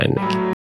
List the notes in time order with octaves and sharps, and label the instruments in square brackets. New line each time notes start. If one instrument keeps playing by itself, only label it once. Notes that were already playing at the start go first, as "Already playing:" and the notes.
[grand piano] G3
[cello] A2 [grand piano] F#3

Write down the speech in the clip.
ennenkin.